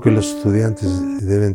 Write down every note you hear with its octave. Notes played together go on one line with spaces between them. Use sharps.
D4
C#4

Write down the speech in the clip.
que los estudiantes deben